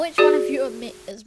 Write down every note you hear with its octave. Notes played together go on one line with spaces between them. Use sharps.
F#4 G#4 D5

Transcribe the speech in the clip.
which one of you me is